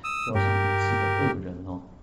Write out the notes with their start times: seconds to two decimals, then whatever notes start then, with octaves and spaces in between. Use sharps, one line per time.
0.04 D#6 E6
0.35 G2 G4 A#4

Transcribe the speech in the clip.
就要像愚痴的恶人哦，